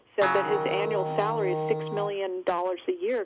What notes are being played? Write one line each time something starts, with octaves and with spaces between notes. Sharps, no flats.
C#3 F#3
D#3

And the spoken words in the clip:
said that his annual salary is six million dollars a year.